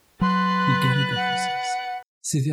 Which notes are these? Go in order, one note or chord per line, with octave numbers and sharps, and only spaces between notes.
F#3 B4 C6 F#6 A6
F#5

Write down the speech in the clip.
يقارد أفوسيس. سيدي